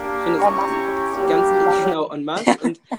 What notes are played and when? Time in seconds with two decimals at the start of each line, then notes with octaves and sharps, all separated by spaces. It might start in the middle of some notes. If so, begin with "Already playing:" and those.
Already playing: A#3 D4 G4
0.38 C#4 E4 G4 A#5 C#6
1.12 G3 A#3 D4 G4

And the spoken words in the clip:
ich finde en das masse produzieren. ganz genau en masse und